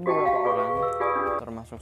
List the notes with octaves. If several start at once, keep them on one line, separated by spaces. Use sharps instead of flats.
F#4 G4 D#5 G5 A5
F5
G#4 B4 C#6
E6
F4 G4 G#4 D5 G#5 D#6
D4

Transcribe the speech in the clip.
beberapa orang, termasuk